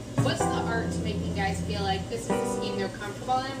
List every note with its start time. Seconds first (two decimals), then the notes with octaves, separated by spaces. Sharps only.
0.18 E2 A#2 C#3 C#4
0.40 F2 E3 G4 C5 F#5 B5
2.30 G3 B3 A#4 B5